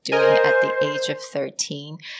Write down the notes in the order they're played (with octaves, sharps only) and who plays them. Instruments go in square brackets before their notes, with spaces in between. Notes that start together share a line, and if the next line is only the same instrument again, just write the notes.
[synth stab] A#4 D#5 G#5 [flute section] C5